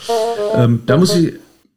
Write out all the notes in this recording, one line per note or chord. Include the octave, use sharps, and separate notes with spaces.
A#3
A3
A#3
G#3
A3
G#3
G#3